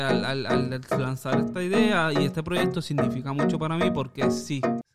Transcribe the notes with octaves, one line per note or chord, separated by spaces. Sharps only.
F#3 A#3 D#4 G#4
F#2 C#3 F#3 A#3 D#4
C2 C3 D#3 G#3 D#4
C2 A#2 G#3 D#4 G#4
D#2 D#3 A#3
D#3 F#3 C#4
C#2 C3 F3 C4 F#4
C2 A#2 G#3
F#3 A#3 D#4
F#2 D#3 A#3 D#4
D#2 D#3 G#3 C#4 F#4
C3 D#3 A#3 F4